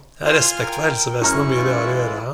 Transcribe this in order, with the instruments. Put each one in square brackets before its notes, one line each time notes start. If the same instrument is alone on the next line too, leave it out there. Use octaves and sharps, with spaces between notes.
[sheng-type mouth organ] F4 G#5 F6 [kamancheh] C6
[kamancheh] A#4 G5
[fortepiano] F#2 A#5 F6 [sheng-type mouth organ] C#4 C#6 [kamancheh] E4
[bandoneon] E3 G#3 F4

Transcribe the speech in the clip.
jeg har respekt for helsevesenet og mye de har å gjøre.